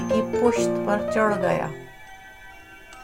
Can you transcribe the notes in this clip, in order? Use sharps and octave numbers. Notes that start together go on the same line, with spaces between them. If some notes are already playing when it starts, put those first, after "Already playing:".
Already playing: A#2 F3
C5
A4
A#4
A#2 F3 D5
C5
D5
D#5
D5
C3 F3
D#5
D5
C5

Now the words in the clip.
की पुश्त पर चढ़ गया।